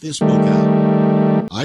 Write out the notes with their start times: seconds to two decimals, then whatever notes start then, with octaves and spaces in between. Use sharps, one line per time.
0.21 D#3 G3 A3